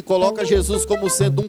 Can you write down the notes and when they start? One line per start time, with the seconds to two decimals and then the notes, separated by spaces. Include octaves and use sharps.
0.22 A3
0.41 A#4
0.55 C#2
0.73 A4
0.93 E5
1.06 C5
1.20 C#3